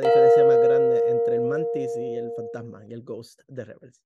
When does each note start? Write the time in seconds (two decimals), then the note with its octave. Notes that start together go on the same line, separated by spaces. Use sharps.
0.03 A#4 F5